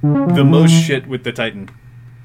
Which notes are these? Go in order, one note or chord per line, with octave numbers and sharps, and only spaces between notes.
D3
C#4
F3
C#3
E3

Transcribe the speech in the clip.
The most shit with the titan.